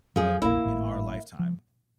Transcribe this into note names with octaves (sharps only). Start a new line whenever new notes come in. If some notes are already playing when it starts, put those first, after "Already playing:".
F2 F3 F#3 G#4
E1 A#1 A#3 E4
G#1 A2
F3